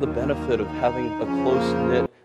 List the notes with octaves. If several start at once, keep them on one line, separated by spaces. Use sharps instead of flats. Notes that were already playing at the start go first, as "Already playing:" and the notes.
Already playing: D#2 D#3 F#3
A#3
D#4
F2 C#3 F3 C#4
A#3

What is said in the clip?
the benefit of having a close knit